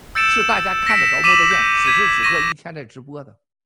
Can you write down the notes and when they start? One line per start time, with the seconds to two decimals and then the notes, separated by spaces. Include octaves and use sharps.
0.15 E6 G6 A6 C#7 D7 E7
0.87 A#6 B6 C#7 D7 E7
1.24 D6 B6 D#7 E7 F#7
1.51 G6
1.85 G#6 B6 D#7
2.23 C#6 A#6 D#7